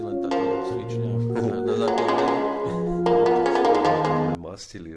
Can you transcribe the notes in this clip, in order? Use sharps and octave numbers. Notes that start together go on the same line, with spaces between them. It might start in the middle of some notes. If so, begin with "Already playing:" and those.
Already playing: F4
C#4
F3 A#4
F#4
A#2
A#3
A#3
F#4
A#3
G#4
F#3 F4
G#3
G#3 C#4
F#3
G#3 B4
G#4
F3
F4
A#3 A#4
B3 F4
C#4 G#4
B3
A#3 D#4
G#3
D#3 F3
G#3 B3